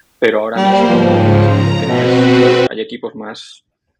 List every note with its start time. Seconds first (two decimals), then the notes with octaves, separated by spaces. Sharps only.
0.57 G3 A#3 C5
0.89 G#2 C#3 F3
1.41 A#5
1.87 B2 C4 F#4 B4